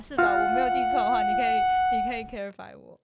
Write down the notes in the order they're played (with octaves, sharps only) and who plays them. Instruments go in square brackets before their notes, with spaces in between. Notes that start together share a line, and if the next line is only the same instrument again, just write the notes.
[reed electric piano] F4 F5 [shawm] F#5